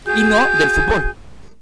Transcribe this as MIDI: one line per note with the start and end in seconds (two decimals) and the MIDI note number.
0.06 1.10 66
0.06 1.10 68
0.06 1.10 80
0.06 1.10 91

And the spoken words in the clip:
Y no del fútbol.